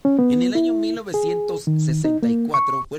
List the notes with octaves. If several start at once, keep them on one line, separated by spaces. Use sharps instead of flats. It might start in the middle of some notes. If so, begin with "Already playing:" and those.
C#4
B3
E4
G#4
D#3
D#4
A#3
C#6